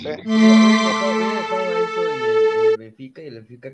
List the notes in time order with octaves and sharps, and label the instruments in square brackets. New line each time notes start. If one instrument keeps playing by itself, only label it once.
[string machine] A3 C6 D6 B6
A4